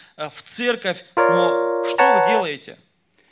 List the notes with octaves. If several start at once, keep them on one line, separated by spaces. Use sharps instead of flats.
F4 A#4 C#5 D5
B4 C#5 F#5 A5 A#5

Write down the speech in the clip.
э, в церковь, но что вы делаете?